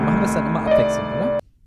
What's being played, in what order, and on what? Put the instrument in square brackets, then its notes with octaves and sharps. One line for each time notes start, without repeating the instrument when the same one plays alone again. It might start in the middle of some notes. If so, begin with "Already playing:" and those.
Already playing: [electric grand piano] C2 C3 D#3 A3
D#5
D5